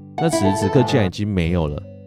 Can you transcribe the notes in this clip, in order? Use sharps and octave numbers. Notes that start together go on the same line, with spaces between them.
F#5
E4
A4
A4
G#2
G#2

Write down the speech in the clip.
那此时此刻既然已经没有了，